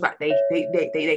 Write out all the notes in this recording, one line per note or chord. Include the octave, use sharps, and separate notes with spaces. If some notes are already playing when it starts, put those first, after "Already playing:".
C#5 E5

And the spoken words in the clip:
that they they they they, they